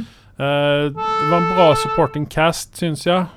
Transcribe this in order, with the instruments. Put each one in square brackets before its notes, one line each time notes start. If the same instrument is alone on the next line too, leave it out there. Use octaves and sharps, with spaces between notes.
[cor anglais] A4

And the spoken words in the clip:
Eh, det var en bra supporting cast, syns jeg.